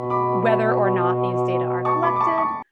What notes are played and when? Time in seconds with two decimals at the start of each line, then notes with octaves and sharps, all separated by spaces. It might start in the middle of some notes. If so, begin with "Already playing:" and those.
Already playing: B2 B5
0.10 B5 D6
1.85 A5 C#6
2.03 B5 D6
2.16 D6
2.20 A5 C#6
2.38 A5 C#6